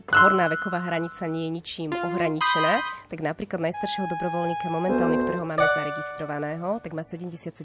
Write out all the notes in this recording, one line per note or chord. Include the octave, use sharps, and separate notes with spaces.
C6 E6 F#6
F4
B5 C6 D#6 G6
G#5
D2 B3 C5
D5 F#5